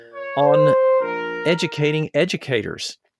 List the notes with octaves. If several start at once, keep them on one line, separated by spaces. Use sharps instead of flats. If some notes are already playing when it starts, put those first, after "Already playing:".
Already playing: A#2
C#5
C5
A#1 A#2 F3 A#4
A#4